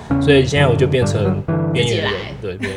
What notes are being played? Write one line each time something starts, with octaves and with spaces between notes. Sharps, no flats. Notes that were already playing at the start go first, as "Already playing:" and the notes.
E2 C#3 C#4
F#2 D3
G2 D3 G3
F#3
G2 D3 E3